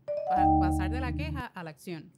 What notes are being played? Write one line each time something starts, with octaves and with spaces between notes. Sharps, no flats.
D5
D#5
F#5
D#2 D3 A3 D#4 D#5 G5
C3 D#3 G3 D4